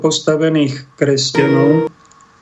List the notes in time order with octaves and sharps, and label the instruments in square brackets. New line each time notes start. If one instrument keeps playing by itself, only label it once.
[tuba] E3 [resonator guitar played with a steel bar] A#4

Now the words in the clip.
postavených kresťanov,